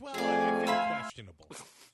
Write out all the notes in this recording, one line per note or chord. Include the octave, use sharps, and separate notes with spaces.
F2 A3 G#4 D5 G#5
E5 F5 B5 C6 E6